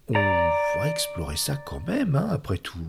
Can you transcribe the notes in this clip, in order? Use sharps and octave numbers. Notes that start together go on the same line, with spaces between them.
D5 A#5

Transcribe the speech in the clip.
on va explorer ça quand même, hein, après tout,